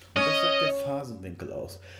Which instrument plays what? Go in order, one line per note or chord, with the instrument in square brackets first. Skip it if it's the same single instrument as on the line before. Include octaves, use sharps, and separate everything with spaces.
[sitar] C#4 [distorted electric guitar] D#5